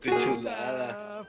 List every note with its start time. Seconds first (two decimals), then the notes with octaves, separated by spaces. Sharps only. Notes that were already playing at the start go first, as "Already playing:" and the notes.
0.08 F#4
0.12 G#4
0.16 A#3